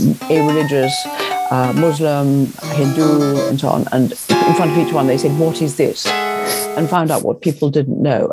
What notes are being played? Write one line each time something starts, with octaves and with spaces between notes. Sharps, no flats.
C4
A4
C4
A#5
F#5
D4
G4
F#5
C#4
A3
A#2 D#3 G3 F5 C#6
B2 E3 G5 G#5
E3 C4 D4 E4 F#4 G4
G#3 G4 A4
C#3 G#3 E4 G4 C5
F#2 A#3 E4 F4 G4 G#5
G#3 G#4 A4 E5 F#5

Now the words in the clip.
a religious, uh, Muslim, Hindu, and so on. And in front of each one, they said, What is this? And found out what people didn't know.